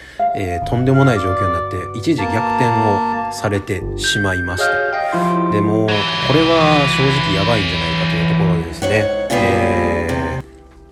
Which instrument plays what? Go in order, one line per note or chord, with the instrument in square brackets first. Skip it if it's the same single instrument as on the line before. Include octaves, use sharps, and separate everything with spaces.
[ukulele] F5
[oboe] F5
D5
[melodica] A#3 A5
[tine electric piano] G1
G6
G#4 C#5 D#5 F5 F6 G6
D#5 F5 G5
F3 E4 C6
[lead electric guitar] E3 F#3
[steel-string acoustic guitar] G#2 C#5 F#5
A#2 D3 G3 B3 G#4 A4
C3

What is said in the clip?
えー、とんでもない状況になって一時逆転をされてしまいました。でもこれは正直やばいんじゃないかというところでですね、えー、